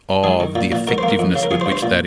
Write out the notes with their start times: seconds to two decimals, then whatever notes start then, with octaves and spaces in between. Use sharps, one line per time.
0.24 G#2 G#4
0.40 D#3
0.55 A#2
0.72 A#2
0.87 G#2 A#4
0.98 C5
1.03 A#3
1.08 A#4
1.19 F2
1.35 C#3
1.43 A#4
1.51 F3 G#4
1.61 C5
1.66 G2
1.72 C5
1.83 A#2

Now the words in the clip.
of the effectiveness with which that